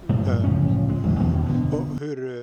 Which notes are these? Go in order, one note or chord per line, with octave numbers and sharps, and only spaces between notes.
F#2 A2
D1 C#2 F3 C#4
G#3
A1 E2
E2 G2 B2 D#3
D3 B3